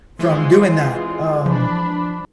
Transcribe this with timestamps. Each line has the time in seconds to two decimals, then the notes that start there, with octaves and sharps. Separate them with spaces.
0.19 E3 G#3 C4 F4 G#4
1.46 F3 D4 B5